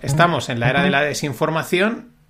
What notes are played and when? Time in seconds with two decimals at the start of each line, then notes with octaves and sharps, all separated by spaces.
0.08 C#3
0.14 D#3
0.64 C#3
0.77 F3
0.84 F#3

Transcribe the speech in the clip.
Estamos en la era de la desinformación